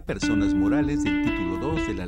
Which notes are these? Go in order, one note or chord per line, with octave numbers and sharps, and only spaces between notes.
D4
D4
E4
E4